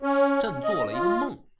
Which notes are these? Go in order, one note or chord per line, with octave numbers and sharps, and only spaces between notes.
C#4
D#5
F4